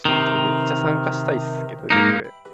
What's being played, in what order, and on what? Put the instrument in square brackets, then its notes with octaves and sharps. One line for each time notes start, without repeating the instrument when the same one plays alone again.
[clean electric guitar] C3 D#3
G#2 A#3 D#4